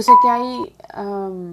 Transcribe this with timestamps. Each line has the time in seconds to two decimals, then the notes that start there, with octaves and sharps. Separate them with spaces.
0.08 B5